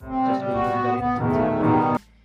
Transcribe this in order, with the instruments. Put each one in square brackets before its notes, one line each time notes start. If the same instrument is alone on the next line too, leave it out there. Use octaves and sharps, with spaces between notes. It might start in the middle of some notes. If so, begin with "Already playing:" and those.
Already playing: [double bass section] A2 C3
[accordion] C4
G3
G3
F#4
B3
B3
B3
[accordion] E2 [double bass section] B2 D#3
[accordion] A3
E2
[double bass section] B2 D#3 [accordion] G3
[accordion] B3